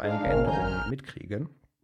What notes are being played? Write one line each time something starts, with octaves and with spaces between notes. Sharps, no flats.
G#3 D4 D#4 F5
G1 C#2 C4 C#4 A#4 F6
A1 D3 G#5 A#5 G6
F6